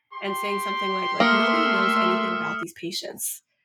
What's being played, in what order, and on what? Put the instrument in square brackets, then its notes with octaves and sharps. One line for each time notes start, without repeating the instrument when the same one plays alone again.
[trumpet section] G4 C6
[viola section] A3 E5 [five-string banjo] A#3 [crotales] D#6 F6 C#7